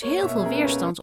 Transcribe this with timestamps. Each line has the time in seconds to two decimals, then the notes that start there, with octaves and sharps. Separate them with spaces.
0.02 A#3 C#5
0.22 B2 E5
0.38 G#4
0.42 C#4 A#4
0.55 B4
0.63 C#2 C#5